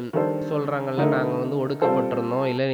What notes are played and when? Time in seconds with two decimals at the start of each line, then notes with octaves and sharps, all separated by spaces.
0.13 D#3 G3 D4 A4 C5
0.98 D3 A3 D#4 A#4
1.82 G3 C4 F4 A4 C5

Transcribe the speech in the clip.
சொல்கிறாங்கல்ல நாங்கள் வந்து ஒடுக்கப்பட்டிருந்தோம். இல்லை